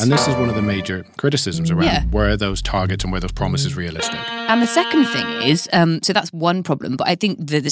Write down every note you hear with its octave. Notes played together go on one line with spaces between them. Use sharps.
E2 B2 G3 A#3 D5
E3
E1
A#1
F1
G2
E1
C#3
A#4 F5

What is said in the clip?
And this is one of the major criticisms around yeah. were those targets and were those promises realistic. And the second thing is, um, so that's one problem, but I think the, the